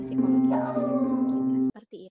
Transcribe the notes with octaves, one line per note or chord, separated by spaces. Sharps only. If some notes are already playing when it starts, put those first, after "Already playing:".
Already playing: C3
C4
C3
C4
C4
C3